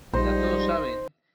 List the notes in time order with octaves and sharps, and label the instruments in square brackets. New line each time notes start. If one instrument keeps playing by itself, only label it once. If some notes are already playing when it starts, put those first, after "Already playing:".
[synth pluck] A#1 [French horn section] G#2 F3 G3 [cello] D#4 [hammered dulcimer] C5